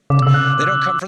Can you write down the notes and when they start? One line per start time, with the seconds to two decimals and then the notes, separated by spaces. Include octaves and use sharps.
0.10 C#3 D6
0.21 B2 E6
0.27 C#3
0.34 F#6